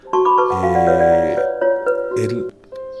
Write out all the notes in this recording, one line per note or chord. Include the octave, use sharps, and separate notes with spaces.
F#4 A5 C#6
B5 D6
B4 A5 C#6
F#5 A5
F#4 F5 G#5
D5 F#5
B4 C#5 F5
D5 F#5
F4
B4 C#5
F4 C#5
B4
F#4